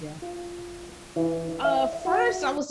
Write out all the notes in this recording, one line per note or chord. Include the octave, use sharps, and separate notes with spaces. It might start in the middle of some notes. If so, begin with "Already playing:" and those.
F4
E3
E5
F#4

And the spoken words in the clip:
you? Uh, first I was